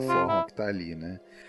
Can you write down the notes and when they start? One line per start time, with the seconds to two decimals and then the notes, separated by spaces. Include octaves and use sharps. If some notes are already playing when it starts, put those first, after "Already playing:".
Already playing: C3
0.09 F4
0.28 E4